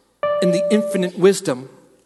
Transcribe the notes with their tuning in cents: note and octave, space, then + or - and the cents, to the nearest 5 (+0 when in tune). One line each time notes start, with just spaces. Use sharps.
D5 +0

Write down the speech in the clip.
in the infinite wisdom